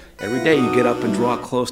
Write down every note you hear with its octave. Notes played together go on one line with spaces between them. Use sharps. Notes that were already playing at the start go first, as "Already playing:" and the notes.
B4 F#5 A#6
E4 F4
B2 D4 D#4 F#4 D#6
G3 D#4 E4
D#5